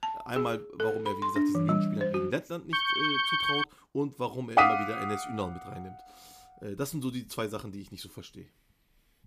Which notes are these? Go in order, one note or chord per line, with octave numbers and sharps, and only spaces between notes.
A5
G#4
A4
B5
C6
D4
E3
G3
C5
F#4
C#6 G6
F5 F#5 D6 D#6 B6 D#7